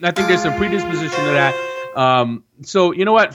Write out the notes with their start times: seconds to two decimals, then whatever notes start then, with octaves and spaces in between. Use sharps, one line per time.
0.16 G#3 F4 F5 A5 D6
1.12 F#4 C5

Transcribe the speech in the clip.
I think there's some predisposition to that. Um, so you know what?